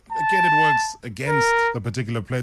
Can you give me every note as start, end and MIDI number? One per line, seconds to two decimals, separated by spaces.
0.12 0.94 81
1.28 1.71 70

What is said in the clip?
Again, it works against the particular player.